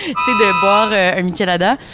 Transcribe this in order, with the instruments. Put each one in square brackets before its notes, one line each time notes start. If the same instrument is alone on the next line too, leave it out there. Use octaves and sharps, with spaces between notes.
[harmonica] B5 D#6 E6